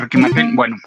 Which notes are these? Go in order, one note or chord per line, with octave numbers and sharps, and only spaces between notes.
F#3
D4
F4
C3
A#3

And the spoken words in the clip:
Ricky Martin. Bueno,